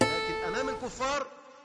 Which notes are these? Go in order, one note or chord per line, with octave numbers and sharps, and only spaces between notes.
A4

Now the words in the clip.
لكن أمام الكفار